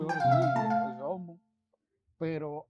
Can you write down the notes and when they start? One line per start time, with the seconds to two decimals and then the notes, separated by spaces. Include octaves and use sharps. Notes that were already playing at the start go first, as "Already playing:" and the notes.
Already playing: F3
0.09 G5
0.20 C3 F5
0.31 E5
0.42 F5
0.56 A3 A5
0.70 F5